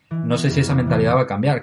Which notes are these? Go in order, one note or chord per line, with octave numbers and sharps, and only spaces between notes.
E3
B3
F2
C3
E3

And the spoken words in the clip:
No sé si esa mentalidad va a cambiar.